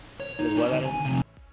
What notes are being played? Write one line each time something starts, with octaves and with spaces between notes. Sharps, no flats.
C#5
D#4
D4 C#5
D2
G#5
F2 C3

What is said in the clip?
Les voy a dar un,